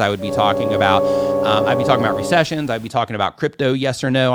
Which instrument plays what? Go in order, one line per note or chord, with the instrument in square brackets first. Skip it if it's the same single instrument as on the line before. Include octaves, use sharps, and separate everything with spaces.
[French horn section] G2 C#3 C#5